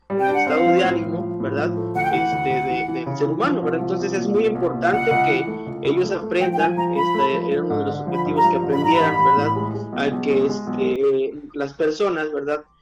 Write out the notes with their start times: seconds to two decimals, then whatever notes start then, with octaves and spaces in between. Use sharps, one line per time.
0.10 G3
0.20 G5
0.28 D4
0.33 F#5
0.46 C4 F5
0.66 F3
0.84 A2
1.02 F3
1.20 F3
1.40 A2
1.58 F3
1.77 A3
1.95 D2 F#5
2.03 G5
2.12 E3 F#5
2.32 D2
2.50 D2
2.69 E3
2.88 E3
3.06 C#3
3.25 E3
3.43 F3
3.62 C2
3.81 F3
4.00 C2
4.17 A#2
4.36 C2
4.55 C2
4.74 A#2
4.82 F5
4.92 C#2 F#5
5.11 C#2
5.29 E3
5.47 A3
5.66 C#2
5.84 C#2
6.04 A3
6.22 A3
6.40 F3 G5
6.53 G5
6.59 F3 G#5
6.77 F3 A#5
6.96 F3 B5
7.14 A3
7.33 F3
7.51 F3
7.70 G#2
7.89 D3
8.07 F3
8.13 B5
8.26 G2
8.38 A#5
8.44 F3
8.63 A1
8.73 B5
8.82 G2 A#5
8.94 B5
9.00 A1
9.19 A1
9.37 A2
9.56 G#3
9.74 G#3
9.93 B1
10.11 B1
10.30 G#3
10.49 G#3
10.67 B1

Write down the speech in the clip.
en el estado de ánimo, ¿verdad? este, del ser humano, ¿verdad? Entonces es muy importante que ellos aprendan, este era uno de los objetivos que aprendieran, ¿verdad? A que este, las personas, ¿verdad?